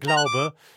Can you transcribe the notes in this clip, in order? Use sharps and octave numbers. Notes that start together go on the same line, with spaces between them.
A#5
F#6
D6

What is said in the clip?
glaube,